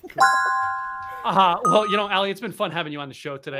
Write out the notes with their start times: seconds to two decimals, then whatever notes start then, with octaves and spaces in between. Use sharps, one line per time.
0.20 G5 C6 F6 F#6 G#6
1.65 D#6